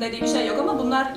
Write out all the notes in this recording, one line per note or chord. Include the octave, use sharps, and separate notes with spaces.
A#3 D#4